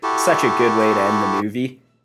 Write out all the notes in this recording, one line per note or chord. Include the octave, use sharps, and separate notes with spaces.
E4 F#4 G4 A4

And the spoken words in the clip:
such a good way to end the movie.